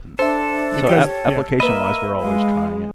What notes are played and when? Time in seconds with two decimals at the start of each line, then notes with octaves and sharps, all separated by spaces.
0.19 D4 A4 C5 E5
0.89 G4 C#5
1.60 A#3 B4 D#5 E5 B5
2.21 G#3 F5